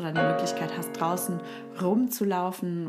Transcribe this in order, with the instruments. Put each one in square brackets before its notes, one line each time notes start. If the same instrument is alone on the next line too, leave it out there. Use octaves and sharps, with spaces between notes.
[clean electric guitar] C#3 A#3 [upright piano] C#5 F5 F#6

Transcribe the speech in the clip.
oder eine Möglichkeit hast, draußen rumzulaufen